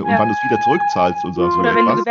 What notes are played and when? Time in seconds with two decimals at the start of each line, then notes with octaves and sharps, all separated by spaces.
0.03 G#5
1.36 F4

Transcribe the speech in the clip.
und ja. wann du es wieder zurückzahlst und so. Oder wenn etwas. du